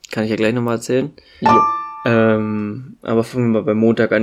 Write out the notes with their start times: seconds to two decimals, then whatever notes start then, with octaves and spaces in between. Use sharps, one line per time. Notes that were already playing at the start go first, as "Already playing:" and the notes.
1.46 A5 D6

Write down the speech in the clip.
Kann ich ja gleich nochmal erzählen. Jo. Ähm, aber fangen wir mal beim Montag an.